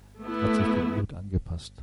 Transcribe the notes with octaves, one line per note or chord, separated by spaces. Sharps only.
A3 B3 E4